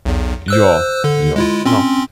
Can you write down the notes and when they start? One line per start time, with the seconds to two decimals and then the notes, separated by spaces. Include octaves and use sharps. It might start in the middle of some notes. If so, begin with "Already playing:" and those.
0.05 B1 E2
0.48 C5 E6 F#6
1.04 D3 A4
1.36 G#3 E4 F4
1.65 C4 C#4 C6